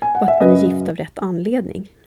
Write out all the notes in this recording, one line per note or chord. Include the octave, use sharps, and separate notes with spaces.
G#5
F#5
E5
F#2 C#3 F#3 B4 D#5